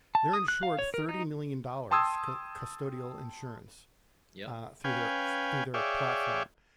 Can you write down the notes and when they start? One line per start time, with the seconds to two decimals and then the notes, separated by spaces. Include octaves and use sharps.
0.15 A5
0.33 D#6
0.48 F#6
0.63 F5
0.79 C#5
0.94 A#4
1.09 D#4
1.91 G5 A5 C6 D#6 E6 G#6
4.84 C#4 B4 F5 G5 G#5
5.74 G#4 C#5 D5 E5 F5 G5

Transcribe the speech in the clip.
They're insured thirty million dollars cu- custodial insurance yep. uh, through their through their platform.